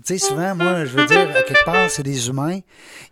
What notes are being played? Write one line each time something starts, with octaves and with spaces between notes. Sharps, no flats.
G4
F4
D4
A4
G4
C5
D5
A4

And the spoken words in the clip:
Tu sais, souvent, moi, je veux dire, à quelque part, c'est des humains.